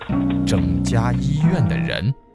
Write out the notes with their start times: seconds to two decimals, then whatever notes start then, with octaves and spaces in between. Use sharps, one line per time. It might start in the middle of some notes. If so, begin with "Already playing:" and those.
0.09 B1 C#4
1.43 G2 E3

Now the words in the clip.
整家医院的人